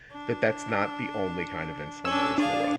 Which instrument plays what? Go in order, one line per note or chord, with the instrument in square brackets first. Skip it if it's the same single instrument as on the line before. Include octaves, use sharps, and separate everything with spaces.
[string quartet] D4
[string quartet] C#4 D4 [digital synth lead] E6
[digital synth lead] D4 [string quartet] G#4 F5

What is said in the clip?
that that's not the only kind of insulin there is in the world.